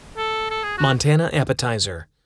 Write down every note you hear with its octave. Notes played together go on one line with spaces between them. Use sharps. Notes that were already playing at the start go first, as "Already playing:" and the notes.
A4
A4
G#4
F#4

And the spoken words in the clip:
Montana Appetizer,